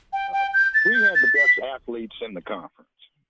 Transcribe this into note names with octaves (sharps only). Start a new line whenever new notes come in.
G5
G5
G6
A6
G6
A6
B6